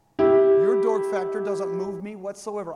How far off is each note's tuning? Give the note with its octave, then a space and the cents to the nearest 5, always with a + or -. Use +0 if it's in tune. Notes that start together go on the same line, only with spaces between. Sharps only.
E4 -10 G4 +0